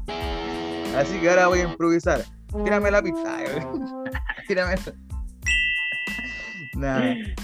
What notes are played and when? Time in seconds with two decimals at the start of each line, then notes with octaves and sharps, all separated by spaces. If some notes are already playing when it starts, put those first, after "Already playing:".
0.09 E4 G#4
2.54 G#3
3.01 E4
3.50 C3
3.79 C4
5.47 B6 E7 F7 G7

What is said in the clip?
Así que ahora voy a improvisar. Tírame la pista. Tírame esa. Nada.